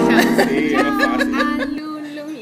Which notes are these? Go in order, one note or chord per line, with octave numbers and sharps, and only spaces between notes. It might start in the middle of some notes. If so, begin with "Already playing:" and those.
Already playing: E3 G3 A#3 B3 C#4
B3
D#4
C#4
B3
C#4